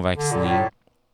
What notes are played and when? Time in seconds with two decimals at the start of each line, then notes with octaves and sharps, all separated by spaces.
0.17 D3
0.31 A#2
0.45 A2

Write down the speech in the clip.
vaccinés.